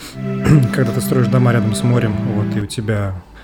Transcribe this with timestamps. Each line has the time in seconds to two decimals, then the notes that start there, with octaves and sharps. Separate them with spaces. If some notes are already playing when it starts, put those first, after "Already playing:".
0.10 C3 G3 E5
1.89 A2 E3 G3